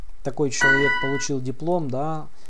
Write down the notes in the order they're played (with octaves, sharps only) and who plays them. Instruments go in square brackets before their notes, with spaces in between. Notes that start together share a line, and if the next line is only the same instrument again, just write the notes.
[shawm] B5 [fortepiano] F#6